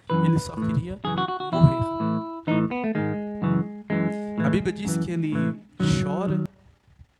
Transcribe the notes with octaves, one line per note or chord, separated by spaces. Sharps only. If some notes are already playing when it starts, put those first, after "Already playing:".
F#2 C#3 E3 B4
A2 E3
F#2 C#3 E3 G#4
F#4
F#4
F#4
E2 B2 E4
A2 E3
A2 E3 D#4
B3
A3
G#2 D#3 G#3
F#2 C#3 E3
F#2 E3 G#3
A2 E3
F#2 E3
A2 E3
F#2 D#3 F#3
D#3